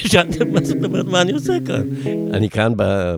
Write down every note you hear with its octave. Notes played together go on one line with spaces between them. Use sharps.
E3
D#3
C#3 E3
C#3 E3
C3 D#3
C3
C#3
E3 G#3